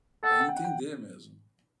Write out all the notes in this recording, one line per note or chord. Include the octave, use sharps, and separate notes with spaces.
A4 F#5
G5
F#5
G5
F#5
G5